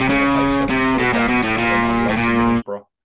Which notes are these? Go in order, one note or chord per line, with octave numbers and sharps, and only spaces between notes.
C3
C#3
C3
B2
A#2
B2
A2
A#2
A2
A#2